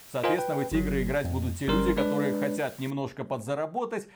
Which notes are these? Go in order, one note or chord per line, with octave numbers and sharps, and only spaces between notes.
F4 A#4 C5 D#5 F5 G#5
B4 G5
G1 F#3
F2
G1 G3 C#4 A#4 C6
G#3 D4 B4 D5